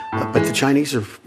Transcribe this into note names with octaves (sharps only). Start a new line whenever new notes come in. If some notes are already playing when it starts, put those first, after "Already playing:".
Already playing: A5
A2
E3 G#3